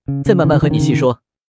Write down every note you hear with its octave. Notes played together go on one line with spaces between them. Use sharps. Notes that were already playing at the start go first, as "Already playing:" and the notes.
C#3
C#3
C#3 E3
D#3
C#3 E3
D#3
C#3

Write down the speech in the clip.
再慢慢和你细说。”